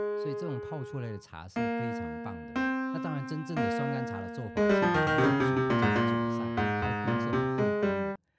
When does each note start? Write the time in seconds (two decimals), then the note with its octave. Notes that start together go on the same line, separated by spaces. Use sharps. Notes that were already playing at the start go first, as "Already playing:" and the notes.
Already playing: G#3
1.56 A#3
2.56 C4
3.57 A#3
4.57 G#3
4.69 G3
4.82 F3
4.94 D#3
5.07 D#3
5.18 C3
5.23 C#3
5.40 C3
5.56 C3
5.70 A#2
5.82 G#2
5.96 A#2
6.57 G#2
6.82 G#2
7.07 A#2
7.33 C3
7.58 G#3
7.83 G3